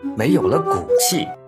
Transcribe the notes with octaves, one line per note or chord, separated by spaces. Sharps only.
C#4
D4
F#4
G4
G4
B4
F#5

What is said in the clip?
没有了骨气，